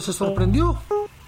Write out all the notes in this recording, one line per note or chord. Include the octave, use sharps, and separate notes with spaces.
G3
A1
G#4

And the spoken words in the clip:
se sorprendió